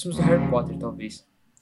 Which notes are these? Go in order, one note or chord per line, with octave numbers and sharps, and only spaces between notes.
D#2 C#3 F3